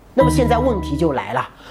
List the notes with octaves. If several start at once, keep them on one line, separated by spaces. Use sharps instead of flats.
D2 D#3 D#4 B5